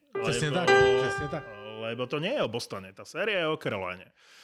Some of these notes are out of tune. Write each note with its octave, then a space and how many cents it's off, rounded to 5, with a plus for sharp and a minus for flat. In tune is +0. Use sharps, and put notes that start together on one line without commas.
G4 +20
G4 +15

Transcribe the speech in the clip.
Lebo, Presne tak, presne tak. Lebo to nie je o Bostone, tá séria je o Caroline.